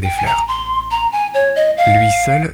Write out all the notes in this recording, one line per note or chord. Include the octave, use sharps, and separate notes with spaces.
G5
G#5
A#5
C6
A#5
G#5
C#5
D#5
F5